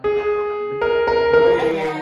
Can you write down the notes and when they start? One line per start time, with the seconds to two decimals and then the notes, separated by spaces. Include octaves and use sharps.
0.04 G#4
0.81 A#4
1.07 A#4
1.33 A#4